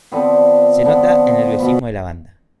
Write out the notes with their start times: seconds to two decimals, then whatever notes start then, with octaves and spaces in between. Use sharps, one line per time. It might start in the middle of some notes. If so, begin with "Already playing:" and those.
0.12 D3 F3 B3 C4
0.85 D3 F3 B3
1.59 B2 B3